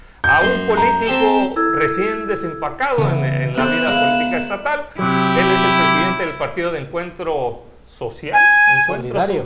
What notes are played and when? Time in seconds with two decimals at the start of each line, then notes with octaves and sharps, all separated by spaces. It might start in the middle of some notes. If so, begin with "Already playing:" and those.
0.24 G6
0.40 F#2 C6
0.77 A#5
1.06 C4 G4 A4
1.56 E4 A4 E6 G#6
2.98 C#3 E3 B3
3.58 B3 E4 A4 C5 D5 F#6 E7
3.87 G#3 A#3 E4
4.99 C3 F#3 E4 G4
8.33 G#5